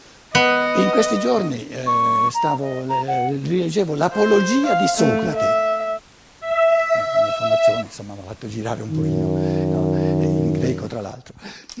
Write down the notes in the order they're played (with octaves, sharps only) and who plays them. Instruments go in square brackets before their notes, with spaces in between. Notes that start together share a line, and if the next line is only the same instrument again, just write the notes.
[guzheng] B3 [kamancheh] D#5
[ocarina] C#6
A#5
D#5
A#5
F#5
[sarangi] C5
F5
A3
E5
[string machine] E5
[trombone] F#2 [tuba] D#3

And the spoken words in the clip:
In questi giorni eh, stavo, rileggevo l'apologia di Socrate. Eh, la mia formazione insomma, mi ha fatto girare un pochino no, in greco tra l'altro.